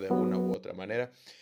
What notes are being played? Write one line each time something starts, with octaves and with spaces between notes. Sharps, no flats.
F#3 B3 F#4